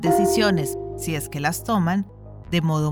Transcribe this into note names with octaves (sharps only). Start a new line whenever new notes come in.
E4 F4 G4 F5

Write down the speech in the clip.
decisiones, si es que las toman, de modo